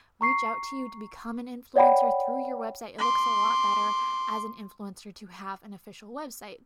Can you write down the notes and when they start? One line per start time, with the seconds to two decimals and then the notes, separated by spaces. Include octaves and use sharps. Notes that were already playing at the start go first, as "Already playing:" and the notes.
0.21 A#5 C#6 C7
1.76 C#5 D5 F#5 G5 B5
2.99 C6 D6